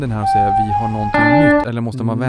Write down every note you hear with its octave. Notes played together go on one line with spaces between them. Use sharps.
G5
G#5
D4